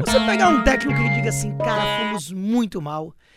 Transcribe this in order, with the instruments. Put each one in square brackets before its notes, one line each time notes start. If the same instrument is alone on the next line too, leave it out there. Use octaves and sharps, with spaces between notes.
[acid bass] A3 [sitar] A#3
[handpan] G#3 [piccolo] D#6
[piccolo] A#6
[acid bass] C#3 [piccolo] C7
[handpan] D#5 [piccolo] B5
[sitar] G#3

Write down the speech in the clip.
Você pegar um técnico que diga assim, cara, fomos muito mal,